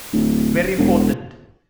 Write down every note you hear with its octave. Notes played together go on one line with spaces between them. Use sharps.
D1
E1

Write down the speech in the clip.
Very important.